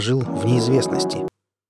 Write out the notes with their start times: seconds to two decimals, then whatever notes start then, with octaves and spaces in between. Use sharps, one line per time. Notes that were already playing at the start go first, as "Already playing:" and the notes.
0.24 E3 G3 A#3 C#4
0.48 E3 A3 A#3 D#4 E4 F#4
0.70 F#3 C#4 D#4 E4 G#4
0.88 D#3 F#3 C#4 E4 F#4